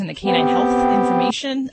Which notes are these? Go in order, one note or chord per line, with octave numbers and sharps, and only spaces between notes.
B3 C4 G4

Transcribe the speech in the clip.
and the Canine Health Information